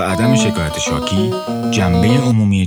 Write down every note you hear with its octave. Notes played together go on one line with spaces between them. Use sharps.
E4
A3
D4
D4
D4
B3
D#4
F#3
D#4
A#2
A#2
A#2
A#3
B3